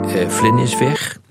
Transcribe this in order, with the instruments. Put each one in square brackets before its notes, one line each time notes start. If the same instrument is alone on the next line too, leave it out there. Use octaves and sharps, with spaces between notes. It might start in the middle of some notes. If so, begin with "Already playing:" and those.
Already playing: [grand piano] G2 F3 A3
[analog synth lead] A4
B4
A4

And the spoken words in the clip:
Uh, Flynn is weg.